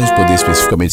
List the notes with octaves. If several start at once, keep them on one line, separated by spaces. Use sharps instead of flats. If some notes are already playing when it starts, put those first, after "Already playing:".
Already playing: A#2 F#3 A#3 F4
E3 G3 B3 G#4